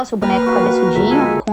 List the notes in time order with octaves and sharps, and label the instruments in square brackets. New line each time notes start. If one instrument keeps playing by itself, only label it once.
[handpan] A#3 [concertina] B4 F6 [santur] G5 A#5 B5
[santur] F#4 A#4 F5
[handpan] D3 F4 G#4 [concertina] A3 E5
[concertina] G#3 A4 G#5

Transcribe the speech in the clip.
o seu boneco cabeçudinho com